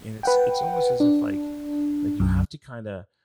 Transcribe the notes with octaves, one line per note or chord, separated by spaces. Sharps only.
B4 F#5 G5
D4
B1 F#2